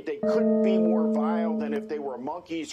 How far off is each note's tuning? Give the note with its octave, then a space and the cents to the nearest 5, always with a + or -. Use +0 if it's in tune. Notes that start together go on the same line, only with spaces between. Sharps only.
A3 +0 A4 +0 D#5 +0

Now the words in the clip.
they couldn't be more vile than if they were monkeys